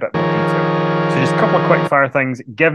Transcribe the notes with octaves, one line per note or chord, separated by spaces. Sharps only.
D#3 F3 G#4 A#4 C#5